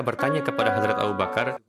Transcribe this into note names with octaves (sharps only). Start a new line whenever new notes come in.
C#4 C#5
B3
A4